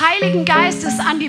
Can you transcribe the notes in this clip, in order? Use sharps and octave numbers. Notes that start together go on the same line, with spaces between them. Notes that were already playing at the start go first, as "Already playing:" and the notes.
F3
G#3 C#4 G#4 D5
A3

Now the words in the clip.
Heiligen Geistes an die